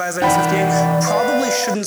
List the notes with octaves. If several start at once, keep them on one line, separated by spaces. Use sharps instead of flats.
E3 D#4 D5 F#5 G5 B5
B4 F5